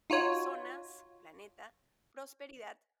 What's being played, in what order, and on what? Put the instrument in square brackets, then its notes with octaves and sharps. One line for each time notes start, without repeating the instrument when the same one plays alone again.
[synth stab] D#4 F4 F#4 C#5